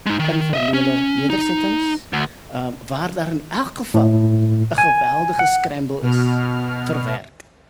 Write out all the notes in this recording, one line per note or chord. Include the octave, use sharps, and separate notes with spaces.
G#3 D#4
D#3
D#5 E5
C#4
D#4
D2
A2
G#5
F#5
B2 F6